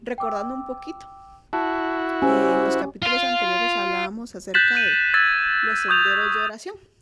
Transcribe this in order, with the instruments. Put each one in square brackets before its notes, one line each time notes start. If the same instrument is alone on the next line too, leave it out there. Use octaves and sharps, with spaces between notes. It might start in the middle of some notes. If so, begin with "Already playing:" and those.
[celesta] G5 D6 E6
[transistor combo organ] E4 F#4 [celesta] A5
[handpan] C#4 G4 [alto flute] C5 [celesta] G#5 E6
[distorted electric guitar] F4 F5
[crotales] F#6 G6 A6 B6 E7 F#7
G6 D#7
E6 G#6 A6 B6
C#6 D#6 G6 F7